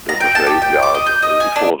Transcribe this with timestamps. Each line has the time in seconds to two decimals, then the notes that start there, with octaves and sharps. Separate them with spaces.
0.09 A#5
0.20 G5
0.35 A5
0.46 G4
0.62 G5
0.83 D6
0.94 D#5
1.07 G6
1.22 D#5
1.40 G#5
1.56 D4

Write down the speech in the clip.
dat bevreed, ja, ik vond,